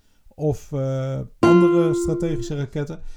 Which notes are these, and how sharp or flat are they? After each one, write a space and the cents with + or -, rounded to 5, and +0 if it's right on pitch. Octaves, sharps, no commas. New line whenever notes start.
F4 -15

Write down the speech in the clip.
of andere strategische raketten,